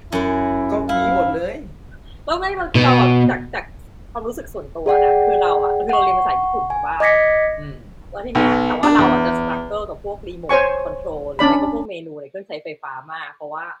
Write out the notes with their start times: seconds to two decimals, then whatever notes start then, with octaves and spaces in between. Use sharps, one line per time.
0.12 F#2 E4 F#4
0.89 E4 F5
2.75 B2
4.86 G#4 D5 F#5 G5
5.89 F#5 C#6
6.70 G#5
7.00 D#5 D6 G#6 A#6 B6 C#7
8.35 B1
8.83 D4
8.98 E2
10.49 C5 C#5 G#5 C#6
11.39 C#4 D4 D5 B5